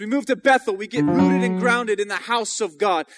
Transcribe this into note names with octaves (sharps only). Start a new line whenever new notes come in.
D3
F3
F#3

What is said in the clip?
We move to Bethel. We get rooted and grounded in the house of God.